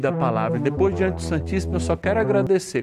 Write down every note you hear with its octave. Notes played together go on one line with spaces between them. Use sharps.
F3
E3
E3
E3
D3
F2
F2
E2
F2
C3